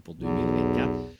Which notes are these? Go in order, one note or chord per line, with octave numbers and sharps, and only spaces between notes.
B1 E2